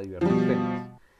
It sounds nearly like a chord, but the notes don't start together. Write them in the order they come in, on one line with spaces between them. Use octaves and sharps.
F3 G3 B2